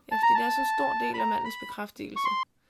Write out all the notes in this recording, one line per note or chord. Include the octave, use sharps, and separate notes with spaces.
A5
A#5
A5
B5
A#5
B5
C#6
C6